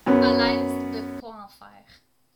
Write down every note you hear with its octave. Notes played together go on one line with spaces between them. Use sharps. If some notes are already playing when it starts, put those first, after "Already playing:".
F#2 B3 C#4